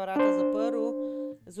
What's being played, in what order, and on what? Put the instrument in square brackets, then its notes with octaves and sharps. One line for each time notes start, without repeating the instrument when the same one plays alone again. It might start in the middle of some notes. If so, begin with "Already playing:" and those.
[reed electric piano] D4 C5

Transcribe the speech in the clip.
vrata zaprl, z